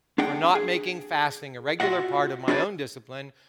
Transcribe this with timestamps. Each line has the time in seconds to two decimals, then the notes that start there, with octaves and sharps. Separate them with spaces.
0.18 D4 G#4 F#5 G5
0.55 G#4
1.80 F4 F#4 D#5 E5 F#5
2.48 D4 F#4 G#4 B4 C#5 D5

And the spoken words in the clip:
for not making fasting a regular part of my own discipline